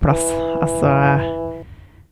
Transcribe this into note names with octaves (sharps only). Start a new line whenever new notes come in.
E3